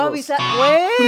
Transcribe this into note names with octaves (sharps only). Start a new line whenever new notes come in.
B2
C#3
E3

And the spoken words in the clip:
voy a avisar. Güey,